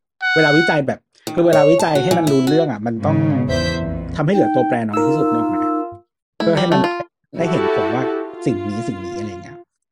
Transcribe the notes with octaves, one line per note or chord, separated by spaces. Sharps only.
F#5
D#3
C#5
A5
F#4
E3
E4
F#4
G#2 C#3
G#1 E2 C5 E5 G6 B6
A#1 F2
D#4 G5
D#4 F4 A#4 E6
E4
G3
A3
F4
E4 F#4 G4 A4
F4